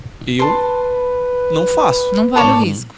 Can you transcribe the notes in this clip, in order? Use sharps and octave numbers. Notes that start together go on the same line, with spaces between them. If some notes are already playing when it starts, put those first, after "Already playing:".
B4 A5 C6
C#5 D5 A5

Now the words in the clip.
Eu não faço. Não vale o risco.